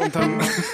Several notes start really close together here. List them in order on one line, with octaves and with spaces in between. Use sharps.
A3 D#3 G#3